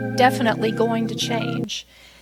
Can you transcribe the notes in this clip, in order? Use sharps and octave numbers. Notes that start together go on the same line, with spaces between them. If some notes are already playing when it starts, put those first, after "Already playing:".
Already playing: A#2 G#3 C4 G5
C3 E3 A#3
C3 E3 A#3 G5
F5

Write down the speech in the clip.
definitely going to change.